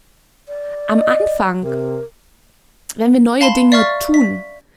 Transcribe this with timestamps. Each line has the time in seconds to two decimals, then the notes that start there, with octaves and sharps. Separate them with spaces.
0.48 D5
0.89 D#5
1.63 C3 A#4
3.41 F5 A5 B5 C6 E7
3.72 D5 E5 F5 C#6 F6 A6
4.14 B6